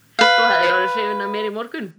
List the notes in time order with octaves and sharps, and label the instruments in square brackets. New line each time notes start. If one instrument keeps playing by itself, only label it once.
[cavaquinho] B4 F5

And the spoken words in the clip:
Þú hefði orðið hrifin að mér í morgun.